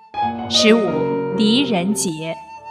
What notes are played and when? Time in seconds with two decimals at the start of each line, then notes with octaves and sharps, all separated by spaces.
0.14 G#5
0.22 A#2 F#5
0.39 F#5
0.45 A#2
0.55 D#5
0.67 F#3
0.87 C#3 A#4
1.09 C#3
1.32 F#3
1.54 C3
1.76 C3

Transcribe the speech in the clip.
十五，狄仁杰，